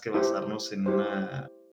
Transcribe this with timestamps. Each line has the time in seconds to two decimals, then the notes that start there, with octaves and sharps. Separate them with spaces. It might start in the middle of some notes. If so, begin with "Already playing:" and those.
0.14 E4 G4 C5
0.86 E4 G4 C5